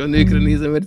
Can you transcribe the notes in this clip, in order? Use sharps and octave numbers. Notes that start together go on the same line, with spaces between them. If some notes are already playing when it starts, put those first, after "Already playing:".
A#1 A2 F#3